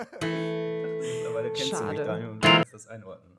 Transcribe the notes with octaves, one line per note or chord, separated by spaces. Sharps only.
E3 A3
A#2 D3 E3 G#3 C4 F4 A#4